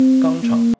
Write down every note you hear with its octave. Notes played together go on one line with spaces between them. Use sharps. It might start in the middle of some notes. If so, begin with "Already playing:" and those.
Already playing: C4
A#3